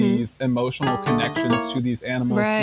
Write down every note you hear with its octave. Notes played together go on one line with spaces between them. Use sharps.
G3 G#4
D3 A3 D#5
D#5
E4
A#3 C#5